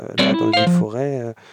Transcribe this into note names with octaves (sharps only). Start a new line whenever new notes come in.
G3 A3 C4 B4 C#5 D5
E4
C5 F5
F3